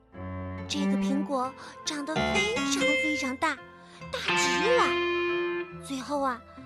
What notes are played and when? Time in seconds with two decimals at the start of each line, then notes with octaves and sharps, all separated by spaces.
0.13 F#2
0.71 G3
2.16 D2
2.35 G#4
2.56 C#4
2.81 C5
4.29 F4 A5